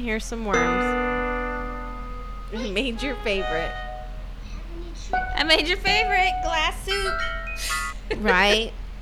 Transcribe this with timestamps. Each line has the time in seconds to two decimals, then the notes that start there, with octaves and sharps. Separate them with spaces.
0.54 B3 D4 A#4 D#6 E6 C7
2.97 G#4
3.36 D#5 F#5
5.13 F#5
5.87 F#5
6.91 E6 F#6 G6 C#7 E7 F7
7.05 E5 E6 F6 G6
7.19 F6 A#6 C#7 F#7 G7
7.47 D#7
7.69 C#6 D#6 F6 A6 B6